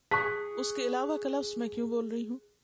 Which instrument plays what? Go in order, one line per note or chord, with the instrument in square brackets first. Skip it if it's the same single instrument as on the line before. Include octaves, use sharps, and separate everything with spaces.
[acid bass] G#4 [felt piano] C#6 F#6 B6